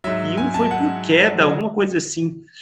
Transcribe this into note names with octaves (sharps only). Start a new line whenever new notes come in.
G#2 F#3 E5
G#5
A5
F#5
C#3 F#3